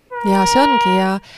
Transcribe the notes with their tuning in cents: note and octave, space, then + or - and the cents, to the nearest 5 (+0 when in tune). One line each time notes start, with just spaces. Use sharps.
A#4 +25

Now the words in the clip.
ja see ongi ja,